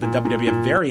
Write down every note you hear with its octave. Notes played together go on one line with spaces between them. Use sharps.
A#2
A#2
A#2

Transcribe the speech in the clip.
the WWF very